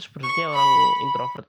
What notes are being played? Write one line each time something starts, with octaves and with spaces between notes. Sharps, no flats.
C#6
B5